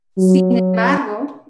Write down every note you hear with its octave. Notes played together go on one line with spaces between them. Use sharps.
F#3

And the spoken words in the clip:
Sin embargo,